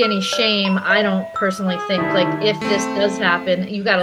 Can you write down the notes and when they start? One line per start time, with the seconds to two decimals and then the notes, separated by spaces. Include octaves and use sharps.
0.02 B4
0.33 D5
0.65 B5
0.90 E5
1.36 E6
1.67 G#4
1.98 D#3 G3 A3 E4
2.61 A3 C4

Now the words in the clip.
be any shame i don't personally think like if this does happen you got to